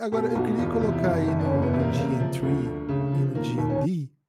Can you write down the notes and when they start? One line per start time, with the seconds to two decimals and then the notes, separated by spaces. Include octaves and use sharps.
0.12 B2 G4
0.30 F4
0.35 B1 F#4
0.58 E2 F4
0.81 C3
0.93 E4
1.04 F#1
1.27 F#1
1.39 D4
1.45 C#4
1.51 E2 A#3
1.62 B3
1.73 C3
1.79 A#3
1.97 C#3 A#3
2.20 F3
2.43 D2
2.66 D2
2.89 C#3
3.12 F3
3.35 D#3 A#3
3.58 D#2
3.70 C#4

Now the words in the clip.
Agora, eu queria colocar aí no, no GN3 e no GND,